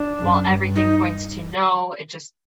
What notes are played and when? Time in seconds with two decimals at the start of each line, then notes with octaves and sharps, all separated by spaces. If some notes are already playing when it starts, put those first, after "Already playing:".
Already playing: D4
0.20 F#2
0.47 G2
0.75 D#4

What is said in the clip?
while everything points to no it just